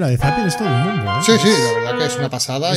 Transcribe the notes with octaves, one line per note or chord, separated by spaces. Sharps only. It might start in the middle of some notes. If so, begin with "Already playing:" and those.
B3 G#5
G4 F5
F5 C6
A#4
B3